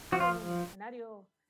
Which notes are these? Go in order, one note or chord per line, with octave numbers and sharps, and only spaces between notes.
F3 F#4
F4